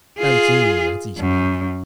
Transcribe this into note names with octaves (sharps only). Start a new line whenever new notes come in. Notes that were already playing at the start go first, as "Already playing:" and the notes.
F4 G#4
F#2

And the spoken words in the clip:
但经营你要自己想办法，